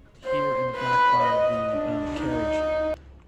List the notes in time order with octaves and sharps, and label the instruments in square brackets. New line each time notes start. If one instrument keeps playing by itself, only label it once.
[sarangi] C5
B4
D#5
D4
D#4